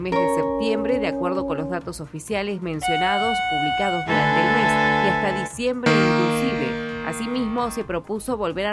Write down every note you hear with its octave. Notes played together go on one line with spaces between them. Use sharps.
C#4 A#4 C#5
F#5
D2 D3 A4 B4 E5 G#5
D#3 A#3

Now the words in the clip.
mes de septiembre de acuerdo con los datos oficiales mencionados publicados durante el mes y hasta diciembre inclusive. Asimismo, se propuso volver a